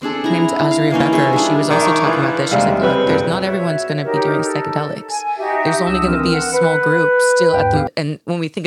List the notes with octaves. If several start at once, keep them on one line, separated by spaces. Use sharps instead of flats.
C4 D4 G#4 A4
E4 A#5
F5
E3 A#3 C#4 D#4
F4 G#4 C#5 E5
G3 D4
D#3 D4 G#4
E5 C#6
E3 F4 G#4
D#2 C3 G3 G#3 E5 F5
C#3 C4 B4
F2 A#2
F#4 C#5 E5
D#4 G4 A#4 C#5
A4
G#5
D#4 F#4 G4 E5
C2 D4 D#6 E6
E3 C4 A#4
F#5
B4
D#2 G#2 G5
B3 G4 G#4 F5 G5